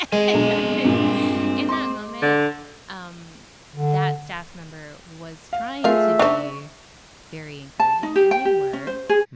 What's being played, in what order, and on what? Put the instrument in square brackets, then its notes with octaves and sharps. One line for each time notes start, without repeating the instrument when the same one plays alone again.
[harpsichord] G#3 [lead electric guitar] C4 G#5
[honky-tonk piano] B1 D4
G2 A#2
C6 D6
[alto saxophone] D3
[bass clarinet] D3
[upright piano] F5
[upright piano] A3 F4 G#4 [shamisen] A#4 F5 [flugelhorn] E5
[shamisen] D4 D#4 C5 [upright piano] C#6
[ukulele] A5
D#4
G4
G5
G4
C#4
C5
G#4